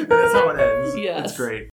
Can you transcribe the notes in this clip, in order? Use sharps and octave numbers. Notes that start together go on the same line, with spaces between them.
A#4
A#4
B4
C#5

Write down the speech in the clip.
and that's how it ends. Yeah, It's great.